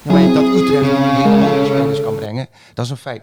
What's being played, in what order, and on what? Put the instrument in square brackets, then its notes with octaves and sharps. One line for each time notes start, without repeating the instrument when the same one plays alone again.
[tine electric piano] F#3 E4 [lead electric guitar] G#4
[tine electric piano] C4
[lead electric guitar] C#3
[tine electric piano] G#3 A#4
A4